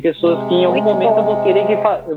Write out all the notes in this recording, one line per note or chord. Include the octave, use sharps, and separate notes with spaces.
C3 G#3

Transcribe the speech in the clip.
pessoas que em algum Muito momento eu vou, querer que eu